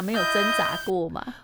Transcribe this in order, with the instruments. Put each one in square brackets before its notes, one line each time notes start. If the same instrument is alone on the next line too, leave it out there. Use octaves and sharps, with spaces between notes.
[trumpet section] E4 D#5 [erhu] G6